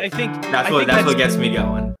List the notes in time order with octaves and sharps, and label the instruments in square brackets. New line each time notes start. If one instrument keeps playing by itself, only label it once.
[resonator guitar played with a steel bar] D3 E3
F#3 G3
[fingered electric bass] F3 C4 [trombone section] A3 C#4 A#4 [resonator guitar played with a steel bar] A4 C#5 D#5
[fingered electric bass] F3 [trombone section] A3
[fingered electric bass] A1 F#3